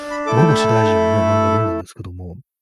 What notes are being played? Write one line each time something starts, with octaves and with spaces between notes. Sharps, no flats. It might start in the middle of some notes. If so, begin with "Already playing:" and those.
Already playing: D4
B5
A3 E4 A4 D6
G5
G5
A5
G5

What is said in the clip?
諸星大二郎のね、漫画で読んだんですけども、